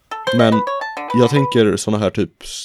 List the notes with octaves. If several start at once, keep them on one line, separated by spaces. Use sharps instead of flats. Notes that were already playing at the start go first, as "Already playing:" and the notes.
A4
C5
D#5
B4
C#5
A5
D3
B4
D3
B4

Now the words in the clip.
Men jag tänker sådana här typ,